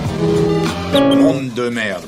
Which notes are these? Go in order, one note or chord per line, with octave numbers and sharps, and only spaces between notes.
E3 G#4
A1 C3 C#4 C#5 D5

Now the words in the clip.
Monde de merde.